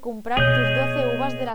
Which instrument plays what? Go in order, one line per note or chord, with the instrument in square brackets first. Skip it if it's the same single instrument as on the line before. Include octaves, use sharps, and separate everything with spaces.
[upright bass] B2 [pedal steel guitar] G#4 D#5 G6 [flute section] C#5